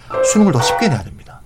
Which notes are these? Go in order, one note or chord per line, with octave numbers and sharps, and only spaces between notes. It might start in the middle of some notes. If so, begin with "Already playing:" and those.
C5 D6 E6
B4 F5 G5 A#5 C#6 F#6